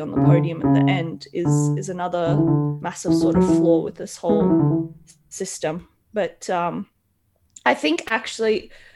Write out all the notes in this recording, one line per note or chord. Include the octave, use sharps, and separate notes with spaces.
C#3
D3
C#3
D3
D3
E3
D3
E3
E3
F#3
E3
G#3
F#3
E3
D3
E3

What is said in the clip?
on the podium at the end is is another massive sort of flaw with this whole system. But um, I think actually